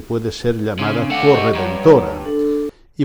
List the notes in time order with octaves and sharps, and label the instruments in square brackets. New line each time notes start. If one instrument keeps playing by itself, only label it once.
[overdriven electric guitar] C#3 [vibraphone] C4 D4
[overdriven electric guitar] A3 F#4 [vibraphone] F5 D6
[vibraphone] G4 D#5 C#6
[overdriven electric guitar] G2 [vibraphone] C#5 F#5 A#5
[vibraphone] D4 A4